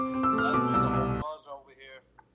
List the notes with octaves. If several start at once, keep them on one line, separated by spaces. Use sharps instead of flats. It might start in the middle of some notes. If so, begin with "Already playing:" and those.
Already playing: C4 D6
C4
E6
A3
F6
B2 D6
C2 E6
C2 E6